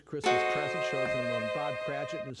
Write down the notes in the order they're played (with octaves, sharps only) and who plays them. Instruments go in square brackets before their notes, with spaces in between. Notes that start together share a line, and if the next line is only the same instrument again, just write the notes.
[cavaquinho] F#4 A4 [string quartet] C5 D#5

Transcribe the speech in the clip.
of Christmas Present shows him um, Bob Cratchit and his